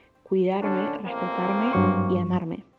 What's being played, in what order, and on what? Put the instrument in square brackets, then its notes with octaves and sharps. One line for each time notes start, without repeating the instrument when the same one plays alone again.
[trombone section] D3 C#4 D4
A1 A#3 C4
[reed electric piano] G2 F#3 C#6